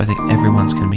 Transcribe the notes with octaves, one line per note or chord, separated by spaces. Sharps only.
C6
D#2 D#3 D6
A5
A#5
D#2 D#3 C6
D#6
C6